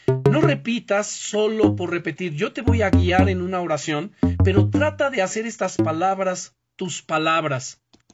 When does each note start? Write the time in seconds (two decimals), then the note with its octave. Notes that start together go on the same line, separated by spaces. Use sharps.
0.08 C3
0.26 C#3
0.43 C#3
1.63 G#2
2.68 F#2
2.93 F2
3.19 F#2
4.23 F2
4.40 F#2
4.57 G#2
4.74 G2
5.79 A2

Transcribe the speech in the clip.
no repitas solo por repetir, yo te voy a guiar en una oración, pero trata de hacer estas palabras tus palabras.